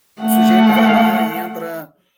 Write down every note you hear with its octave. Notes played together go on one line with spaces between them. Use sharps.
A3 F#5